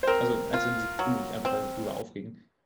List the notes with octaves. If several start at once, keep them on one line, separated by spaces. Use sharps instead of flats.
C5
C4 A#4
F4
F#3
C4